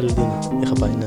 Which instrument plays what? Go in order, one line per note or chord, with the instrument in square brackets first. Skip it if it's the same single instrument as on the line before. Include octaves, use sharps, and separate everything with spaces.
[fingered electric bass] A#3
[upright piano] D#3 [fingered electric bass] G#3
[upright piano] C3 [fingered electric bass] C4
[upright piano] D#3 [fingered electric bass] A#3